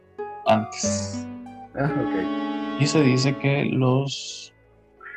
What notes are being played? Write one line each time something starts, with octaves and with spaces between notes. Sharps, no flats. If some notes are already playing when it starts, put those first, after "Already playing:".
G#4
F#4 F5 D6 D#6
G2 G3 G#3 B4 D5
B3
G5
A3 C#4 D4 G#4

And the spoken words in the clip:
antes. Ah, ok. Y se dice que los,